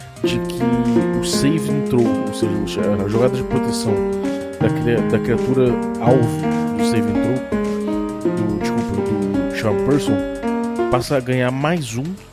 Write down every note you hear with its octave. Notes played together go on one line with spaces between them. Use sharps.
F3
A#3
F3
G#3
G#3
C4
F3
G#3
G3
A#3
G3
C#4
D#3
G#3
G3
A#3
D#3
A#3
A#3
C#4
G#3
D#4
F3
A#3
G3
C#4
G3
C#4
A#3
F4